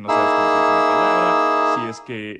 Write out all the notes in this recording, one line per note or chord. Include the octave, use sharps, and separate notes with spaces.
A#3 D#4 E4 G#4 E6